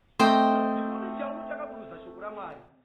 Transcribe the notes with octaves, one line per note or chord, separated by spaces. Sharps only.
A3 C4 C5 D#5 G5